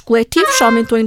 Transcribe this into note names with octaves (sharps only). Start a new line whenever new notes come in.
E4
D#5
C#5
C5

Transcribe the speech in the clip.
coletivos, aumentou em